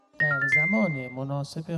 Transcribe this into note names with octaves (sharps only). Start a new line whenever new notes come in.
A#6
F6
A6
C7